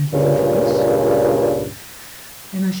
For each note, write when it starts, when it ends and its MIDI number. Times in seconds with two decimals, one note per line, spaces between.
0.13 1.72 37
0.13 1.72 43
0.13 1.72 46
0.13 1.72 49